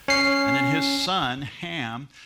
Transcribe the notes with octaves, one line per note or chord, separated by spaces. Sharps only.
C#4 C7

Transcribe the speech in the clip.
And then his son, Ham,